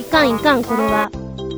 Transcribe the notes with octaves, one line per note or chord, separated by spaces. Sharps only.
C#4
A#3
G#3
B3
C#4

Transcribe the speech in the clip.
いかんいかん、これは。